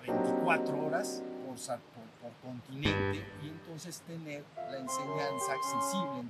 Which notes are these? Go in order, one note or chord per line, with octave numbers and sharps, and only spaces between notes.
F#3 A#3 C4 D4 D#4 G4
G2
F2 E5 F5
C4 C6
F#2
G4
C#4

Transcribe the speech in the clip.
24 horas por, por, continente y entonces tener la enseñanza accesible en